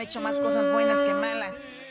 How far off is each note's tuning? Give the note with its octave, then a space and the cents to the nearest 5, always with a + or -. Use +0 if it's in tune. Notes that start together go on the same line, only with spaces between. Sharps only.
C#4 +40